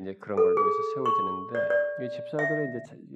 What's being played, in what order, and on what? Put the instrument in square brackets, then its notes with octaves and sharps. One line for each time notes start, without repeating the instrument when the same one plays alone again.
[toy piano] A4
G#4
C#6
D5
D5
E5